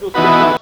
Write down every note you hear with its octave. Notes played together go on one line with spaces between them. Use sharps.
E3 B3 D#4 F#4 B4